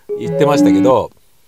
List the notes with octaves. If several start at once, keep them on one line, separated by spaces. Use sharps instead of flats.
G#4
E3
C#5
F#3 D4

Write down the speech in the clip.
言ってましたけど